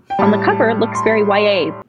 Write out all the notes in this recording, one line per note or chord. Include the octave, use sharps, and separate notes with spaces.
G5
A2 G3 A5
C6